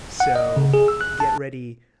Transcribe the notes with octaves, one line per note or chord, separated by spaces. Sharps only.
F#5
D#5
C#3
G#4
E6
F#6
A5